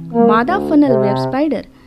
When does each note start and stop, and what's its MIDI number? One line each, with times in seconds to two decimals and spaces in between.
0.13 0.36 58
0.47 0.73 38
0.87 1.27 48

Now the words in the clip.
मादा फनल वेब स्पाइडर